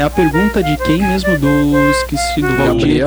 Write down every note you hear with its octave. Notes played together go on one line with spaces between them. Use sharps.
G#5
A#4
F5
C5
G#5
D5
C5
C5
F5
F#4